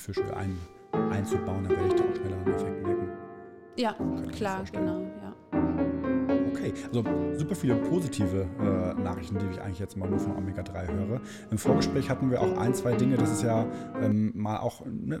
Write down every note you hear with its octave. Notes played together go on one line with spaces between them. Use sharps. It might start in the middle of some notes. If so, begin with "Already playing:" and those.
G4
A2 E3 G#4
G4
G4
F#4
F4
F#4
G2 D3 G4
F4
E2 C3 D#3
D#4
E2 C3 D#3 D4
C#4
C4
C#4
F2 D3 D4
C#4
D4
C#4
G#2 E3 C4
B3
A#3
G#3
G2 D#3 G3
G#3
F2 C#3 E3 G#3
F#3
G3
G#3
G2 D#3 A#3
B3
C4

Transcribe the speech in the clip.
Fische ein, einzubauen, dann werde ich da auch schneller einen Effekt merken. Ja, klar, genau, ja. Okay, also super viele positive äh, Nachrichten, die ich eigentlich jetzt mal nur von Omega-3 höre. Im Vorgespräch hatten wir auch ein, zwei Dinge, das ist ja ähm, mal auch ne,